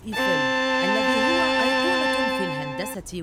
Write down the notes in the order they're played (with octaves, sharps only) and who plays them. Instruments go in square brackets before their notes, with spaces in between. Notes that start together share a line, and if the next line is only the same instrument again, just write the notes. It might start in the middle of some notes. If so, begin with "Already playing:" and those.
[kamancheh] C4 A5